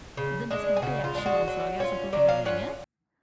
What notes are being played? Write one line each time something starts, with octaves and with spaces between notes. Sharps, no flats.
C#3
G#3 D4
G#4
C#3 F#4
F4
G#3 D4
F#4
F#3
C#4 F4
F#3 D5
F5
C#4 F4 F#5